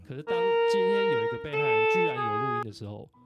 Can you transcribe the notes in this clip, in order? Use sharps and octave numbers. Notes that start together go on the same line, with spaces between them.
A#4
A4
G#4